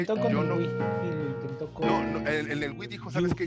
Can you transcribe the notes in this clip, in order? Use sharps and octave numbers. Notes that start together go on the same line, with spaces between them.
B1 D#5
A#4
G#2
D2 E4 A#4 D5 G#5